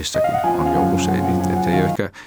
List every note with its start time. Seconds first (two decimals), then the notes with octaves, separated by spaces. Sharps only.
0.14 D#5
0.24 F5
0.34 F#5
0.44 F3 G#5
0.60 C#3
0.66 F5
0.76 F#2 F#5
0.93 C#3
1.08 F#2 F#5
1.24 F3 F#5
1.40 F3 G#5
1.56 F#2 F#5
1.72 D#3 F5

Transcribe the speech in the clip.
kodissakin on jouluseimi. Että ei ole ehkä